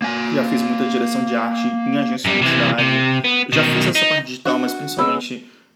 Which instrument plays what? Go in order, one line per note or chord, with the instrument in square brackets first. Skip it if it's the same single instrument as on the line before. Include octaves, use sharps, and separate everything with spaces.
[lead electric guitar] A#3 G#5
[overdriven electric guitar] F#2 G3
C3 E3
C3
B3
B2 D#3
D#4
[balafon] D4 [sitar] F#4
[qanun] G#3 B3 C#4 [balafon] B5 [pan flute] E6